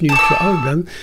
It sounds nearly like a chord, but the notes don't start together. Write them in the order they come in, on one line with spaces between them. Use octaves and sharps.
A5 D6 C#6 E6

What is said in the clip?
nu ik zo oud ben,